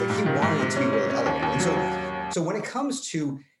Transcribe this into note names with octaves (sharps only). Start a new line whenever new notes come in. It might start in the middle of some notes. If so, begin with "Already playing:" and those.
Already playing: A#2 G3
G#2
D#3
G#2
C3
C#4
C#4
C#4
D#2
D#2
F#3
F#3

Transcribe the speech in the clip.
Like he wanted it to be really elegant. And so, so when it comes to